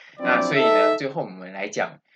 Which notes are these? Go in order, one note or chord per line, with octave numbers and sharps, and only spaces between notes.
F3 F#3 C4 D4 E4 D5
D#4 A4 E5